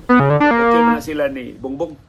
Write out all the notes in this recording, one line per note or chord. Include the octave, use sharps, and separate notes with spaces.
B3
C#3
D3
D4
A#3